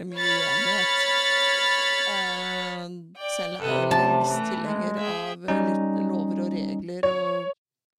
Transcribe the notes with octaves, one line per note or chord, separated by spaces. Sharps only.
C#5 B5 F6 A6 C#7
D5 G5
C3 A4 B4 D#5
F#2 G3 A3 A5
E3 A3
G#3
G#4 E5 G5
G3 C#4 D#4
C#5